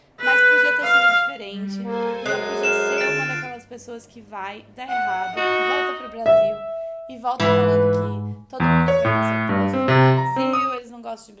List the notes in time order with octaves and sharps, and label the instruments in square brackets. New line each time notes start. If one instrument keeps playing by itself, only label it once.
[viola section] B4
F5
[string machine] G3
[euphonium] A#3 [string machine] A4 C5 G#5
[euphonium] F#2 [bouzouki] G#3 [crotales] F#6 C7
[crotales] F6 E7
[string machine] D3 F4 [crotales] A6 D7
[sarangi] F#5
[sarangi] D#4 [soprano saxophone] F#4
[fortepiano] E5
[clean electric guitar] G#2 [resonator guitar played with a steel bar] E3 [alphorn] B4
[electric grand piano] E2
C#5
A2
G2
C4
C3
A#5
C4
D#6